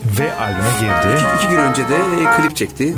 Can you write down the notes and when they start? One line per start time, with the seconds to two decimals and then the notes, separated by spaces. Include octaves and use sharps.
0.20 A#3 A5
0.42 F#5
0.54 C#4 F4
0.66 F#5
0.88 A#3 D#5
1.22 C#4 F4
1.56 A#3 A4
1.91 C#4 F4
2.24 A#3 A#4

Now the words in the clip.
Ve albüme girdi. İki, iki gün önce de e, klip çekti.